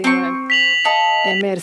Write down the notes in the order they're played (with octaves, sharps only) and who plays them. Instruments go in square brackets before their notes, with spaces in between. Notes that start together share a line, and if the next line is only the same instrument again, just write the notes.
[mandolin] C4 C#6
[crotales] B6 F7 F#7
[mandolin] A4 D#5 F5